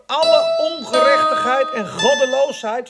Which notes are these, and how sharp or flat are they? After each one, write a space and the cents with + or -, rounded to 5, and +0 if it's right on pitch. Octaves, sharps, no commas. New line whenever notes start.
E5 +0
D#4 +5
A5 -10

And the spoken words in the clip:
alle ongerechtigheid en goddeloosheid